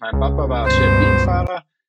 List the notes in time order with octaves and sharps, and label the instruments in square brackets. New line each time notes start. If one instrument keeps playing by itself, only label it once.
[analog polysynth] C#2
[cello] G2 B2 [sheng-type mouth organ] C5